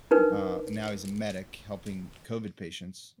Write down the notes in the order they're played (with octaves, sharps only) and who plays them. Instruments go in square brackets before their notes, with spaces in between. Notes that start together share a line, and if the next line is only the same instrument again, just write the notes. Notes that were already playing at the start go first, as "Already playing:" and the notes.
[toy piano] D4 D#4 A#4 B4